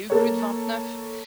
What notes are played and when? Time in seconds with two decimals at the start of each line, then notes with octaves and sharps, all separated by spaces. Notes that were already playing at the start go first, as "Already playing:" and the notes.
0.10 A#3 A4 C#5